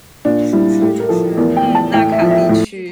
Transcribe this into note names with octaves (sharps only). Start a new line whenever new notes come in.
A#2 D4
G3 E4
A2 G4
A#4
F3 A4
E2 A#4
G5
E2
A5
A2 G5
E5
F3
E5
A2